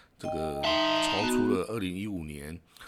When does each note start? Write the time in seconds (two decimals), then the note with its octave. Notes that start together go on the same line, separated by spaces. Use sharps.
0.24 D#5 G5
0.65 D#4 E5 A5 C6
1.20 B3 F#4